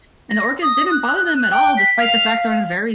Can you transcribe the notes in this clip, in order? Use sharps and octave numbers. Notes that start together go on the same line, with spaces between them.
A#6
D#6
F#6
G5
B6
F5